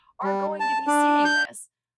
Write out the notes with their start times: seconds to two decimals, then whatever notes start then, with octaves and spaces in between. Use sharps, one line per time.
0.24 G3
0.60 A5
0.87 D4
1.25 G6